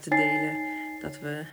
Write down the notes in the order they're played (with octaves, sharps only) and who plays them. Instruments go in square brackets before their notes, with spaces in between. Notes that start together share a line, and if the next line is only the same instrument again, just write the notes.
[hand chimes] D#4 C#5 G#5 A6 C7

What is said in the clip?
te delen, dat we